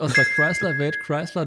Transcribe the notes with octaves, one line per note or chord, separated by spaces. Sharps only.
G#6 C7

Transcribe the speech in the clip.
aus der Chrysler-Welt Chrysler,